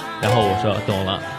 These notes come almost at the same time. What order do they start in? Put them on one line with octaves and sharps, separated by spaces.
G#5 B4 F#5 C5